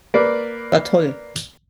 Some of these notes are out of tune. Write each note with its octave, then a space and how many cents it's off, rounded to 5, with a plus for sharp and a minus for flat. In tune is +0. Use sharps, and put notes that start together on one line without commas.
A#3 +0 B4 +0 D5 +0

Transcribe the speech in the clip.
War toll.